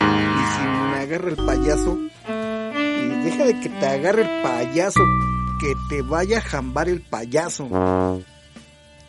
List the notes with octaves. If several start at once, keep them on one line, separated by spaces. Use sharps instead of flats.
D#2 G#2
G1 D#4 F#4
A3
D4
B3
G3
E4
B1 D6 B6
F#2